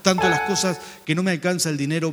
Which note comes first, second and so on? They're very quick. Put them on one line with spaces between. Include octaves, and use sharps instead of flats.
A4 G#5 F#5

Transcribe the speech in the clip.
tanto las cosas que no me alcanza el dinero.